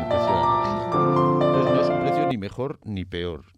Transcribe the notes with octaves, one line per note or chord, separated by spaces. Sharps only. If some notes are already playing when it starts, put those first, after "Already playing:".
Already playing: A#2 F3 A#3 E5 G5 A5
D5
A#5
D6
D3 F3 C4 D6
C6
D5
C5
D5
D5
F5